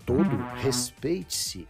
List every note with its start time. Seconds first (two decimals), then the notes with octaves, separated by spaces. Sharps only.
0.08 F2
0.18 G3
0.28 C#3
0.38 B2